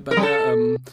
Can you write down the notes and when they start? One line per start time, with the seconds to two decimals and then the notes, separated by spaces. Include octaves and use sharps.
0.11 A#4
0.17 G3
0.23 A4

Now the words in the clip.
bei der ähm,